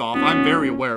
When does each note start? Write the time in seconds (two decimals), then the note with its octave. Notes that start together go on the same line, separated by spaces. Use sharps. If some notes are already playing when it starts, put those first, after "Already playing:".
0.14 D#1 B3 C#4